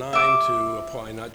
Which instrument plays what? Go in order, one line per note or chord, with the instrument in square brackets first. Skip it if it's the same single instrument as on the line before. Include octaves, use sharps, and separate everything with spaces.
[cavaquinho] E5 D6